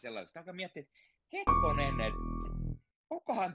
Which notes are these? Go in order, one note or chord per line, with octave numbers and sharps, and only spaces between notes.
E1 C#6 D6